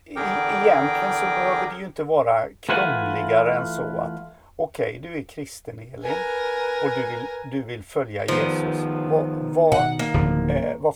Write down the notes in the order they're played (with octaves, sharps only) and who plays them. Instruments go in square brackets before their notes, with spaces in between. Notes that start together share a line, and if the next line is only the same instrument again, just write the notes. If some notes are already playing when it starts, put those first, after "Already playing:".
[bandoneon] E2 D3 G#4 A#4 G5 D6
[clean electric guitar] E3 A3 F4 B4 F#5 G#5
[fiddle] A#4 G#5 [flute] B4
[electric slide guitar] D#3 B3 [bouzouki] F3
[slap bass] B2 [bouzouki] F#5
[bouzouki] A#3
[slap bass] D1 D3 F3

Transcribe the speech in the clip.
e- egentligen så behöver det ju inte vara krångligare än så att okej, du är kristen Elin och du vill, du vill följa Jesus. Vad, vad, eh, vad